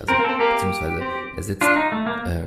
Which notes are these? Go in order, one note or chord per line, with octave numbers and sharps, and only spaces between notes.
C4 A#4
A#3
C4 A4
A#3 G4
C4
D4 F4
D#4
A3
A#3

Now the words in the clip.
also beziehungsweise er sitzt äh,